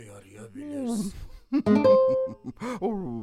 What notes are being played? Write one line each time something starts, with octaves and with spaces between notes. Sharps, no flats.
G#3
D4
C5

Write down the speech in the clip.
yarayabilirsin. O,